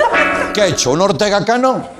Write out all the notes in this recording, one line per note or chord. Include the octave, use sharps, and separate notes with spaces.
F#3 C#4 D4 E4 F#4